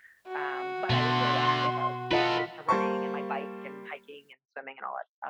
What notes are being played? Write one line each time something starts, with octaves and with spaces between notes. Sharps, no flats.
F#4
B2 D3 A3 C6
F4 A4 B4 D#5 F#5
G3 A#3 C5 A5 C#6